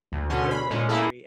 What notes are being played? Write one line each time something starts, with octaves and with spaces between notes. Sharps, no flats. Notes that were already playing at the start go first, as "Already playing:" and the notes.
D2
B2 D3 C#4 C6
B5
A#2 G#3 C#4
A3 A#3 E4 G#4 A4